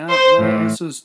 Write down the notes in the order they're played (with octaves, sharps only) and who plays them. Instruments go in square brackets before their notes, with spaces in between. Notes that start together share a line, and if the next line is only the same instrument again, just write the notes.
[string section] C5
A2 E3